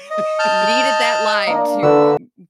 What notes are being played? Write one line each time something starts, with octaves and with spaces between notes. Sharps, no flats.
D#5
A5 F6 G6
A#3 D4
D3 F#4 B4 E6